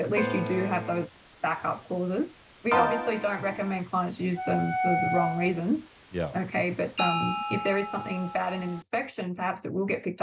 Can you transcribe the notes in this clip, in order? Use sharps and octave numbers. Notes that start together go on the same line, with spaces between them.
A2 B3 C5 C#7
B3 D#4 F4 A5 G6 D7
F#5
G#5 E6 D#7 F7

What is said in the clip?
at least you do have those backup clauses. We yeah. obviously don't recommend clients use them for the wrong reasons. Yeah. Okay. But um, if there is something bad in an inspection, perhaps it will get picked